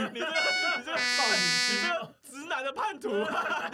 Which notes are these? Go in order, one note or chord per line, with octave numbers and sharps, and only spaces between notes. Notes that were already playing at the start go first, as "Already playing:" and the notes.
F#5
B3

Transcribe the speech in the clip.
你这个，你这个少女心，你这个直男的叛徒，